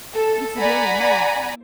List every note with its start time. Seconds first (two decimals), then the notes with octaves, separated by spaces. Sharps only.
0.14 A4
0.59 D5 F#5 G#5 A#5 B5